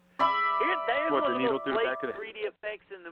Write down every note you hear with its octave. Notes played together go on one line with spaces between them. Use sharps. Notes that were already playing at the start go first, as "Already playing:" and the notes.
D5 E5 B5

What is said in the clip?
Here, there's What, one the of the most through blatant the- 3D effects in the